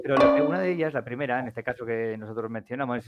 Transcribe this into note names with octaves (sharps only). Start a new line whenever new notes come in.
C#4 D5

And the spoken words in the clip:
pero la, una de ellas, la primera, en este caso que nosotros mencionamos,